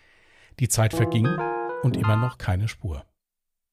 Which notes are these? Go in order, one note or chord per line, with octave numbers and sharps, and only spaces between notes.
E3 F4
D#3 F3 D#6 G6 G#6
F4 A#4 G#5
B4
F2 G#2 C3
A5 C6 D#6 F6